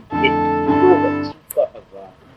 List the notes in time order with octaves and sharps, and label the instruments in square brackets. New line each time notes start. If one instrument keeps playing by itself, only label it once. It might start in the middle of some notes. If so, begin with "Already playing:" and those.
[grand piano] F2 D3 A3 E4 [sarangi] A4
[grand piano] G2 D3 G3 C4 E4 [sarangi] A4